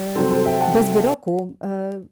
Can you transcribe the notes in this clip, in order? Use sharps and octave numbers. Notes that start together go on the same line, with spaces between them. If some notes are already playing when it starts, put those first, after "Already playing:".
C3 F#3 C4 A4 C5
A4 C5
E5 G5
F#5 A5